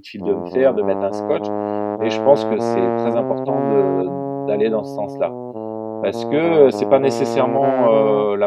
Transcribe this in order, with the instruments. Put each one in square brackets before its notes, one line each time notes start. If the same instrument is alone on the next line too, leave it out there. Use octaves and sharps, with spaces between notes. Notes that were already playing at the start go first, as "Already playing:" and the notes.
[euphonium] F2
F#2
G2
G#2
G#2
A2
A#2
C3
C#3
C#3
C#3
B2
A2
A#2
G#2
G#2
A#2
C3
C#3